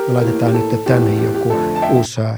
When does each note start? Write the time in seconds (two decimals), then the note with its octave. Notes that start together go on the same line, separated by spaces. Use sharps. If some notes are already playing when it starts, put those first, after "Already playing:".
Already playing: G4 A#4
0.22 A2 E3 A#3
0.47 G4
0.54 A4
0.86 E2 E3 A3 G4
1.19 G4
1.34 G4
1.50 F2 D3 F3 A3 A4
1.76 A5
1.82 E5 G5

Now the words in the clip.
Me laitetaan nyt tänne joku uusi